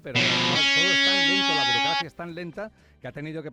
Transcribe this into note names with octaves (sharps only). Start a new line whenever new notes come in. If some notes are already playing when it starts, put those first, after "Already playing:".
B2 F3
C#4